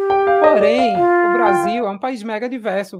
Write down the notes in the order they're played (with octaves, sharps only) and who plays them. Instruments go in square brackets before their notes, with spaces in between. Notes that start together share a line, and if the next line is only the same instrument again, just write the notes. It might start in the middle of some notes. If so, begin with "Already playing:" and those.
Already playing: [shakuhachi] G4
[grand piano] G5
F5
D#5
D5
F5
[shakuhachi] F4 [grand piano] F5
[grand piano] G5
F5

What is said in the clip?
Porém, o Brasil é um país mega diverso.